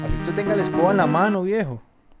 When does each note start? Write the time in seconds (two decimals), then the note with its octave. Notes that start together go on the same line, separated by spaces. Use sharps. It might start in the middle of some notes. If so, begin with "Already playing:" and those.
Already playing: D#3
0.19 G3
0.46 D#3 E4 G4
0.60 D#4 F#4
0.73 G3 D#4 F#4
0.87 B3
1.00 B3 E4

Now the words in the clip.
Así usted tenga la escoba en la mano, viejo.